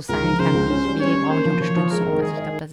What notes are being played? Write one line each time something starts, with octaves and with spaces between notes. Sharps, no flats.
C#2 A#4
F3
C#3 C5
C#2
C#4
G3
C#4 C#5
C#4
A#3 C5
F3
F3 C#5
F3
G#3 A#4
D#3
D#3 G#4
D#4